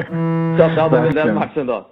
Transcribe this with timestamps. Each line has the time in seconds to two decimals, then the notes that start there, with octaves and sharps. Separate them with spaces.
0.11 E3
0.79 D#3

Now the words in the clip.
Så att ja, det är väl den matchen då.